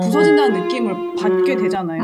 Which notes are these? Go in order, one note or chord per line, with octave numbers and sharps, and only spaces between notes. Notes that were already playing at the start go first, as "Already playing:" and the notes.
G#4
F4
F4
F#3